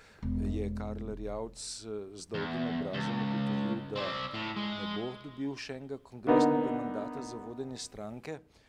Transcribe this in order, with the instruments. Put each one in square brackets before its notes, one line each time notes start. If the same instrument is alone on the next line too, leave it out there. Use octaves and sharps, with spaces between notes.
[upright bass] E1
[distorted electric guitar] E2
C#2
C4 D5
A2
G#3
[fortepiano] D3 A#3 B3 D#4